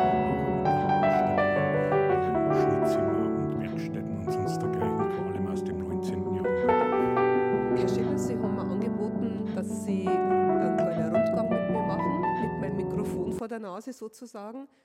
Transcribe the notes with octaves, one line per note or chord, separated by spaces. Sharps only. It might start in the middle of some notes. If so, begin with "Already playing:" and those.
Already playing: E1 D2 C#3 F#3 B4 C#5 E5 F#5
D2
C#3
F#3
D3 G5
G1
G5
G2 E5
F#5
G1
G1 D5
D3 C#5
D3 B4
D3 G4
F#3 F#4
D2
E4
D3 G4
F#4
A3
A3 E4
F#3 F#4
E4
A3
D3
A2
E3
A2
A1
E3 F#4
E3 F#4
A2 F#4
A2 A4
F#3 G4
F#3
G2
F#3
G2
F#3
G2
F#3
F#3 B4
B3
A4
B3 A4
G4
B2
B3 G4
B2
C#2
B2
G2
G2
G2
G2
G2
A3
A3
G2
A3
G2
A3
G2
G2 F#4
G2
F#4
G1
E4
F#4
A3
E3 E5
A2 E5
A2 E5
B1 E5
B1 D5
B1
A5
E3
B5
B1
F#3 A5
E2
C#3
F#3
F#1
F#3